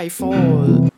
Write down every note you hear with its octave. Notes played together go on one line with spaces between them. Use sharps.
F2
C3 E3
F2
C3 E3